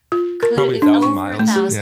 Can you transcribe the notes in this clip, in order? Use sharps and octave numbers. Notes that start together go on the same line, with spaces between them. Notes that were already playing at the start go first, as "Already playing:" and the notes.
F4
A#4
G4
D4
C#6
A3
G4